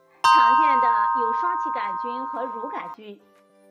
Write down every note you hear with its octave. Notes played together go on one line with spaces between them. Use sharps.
A#5 C6 D#6 G6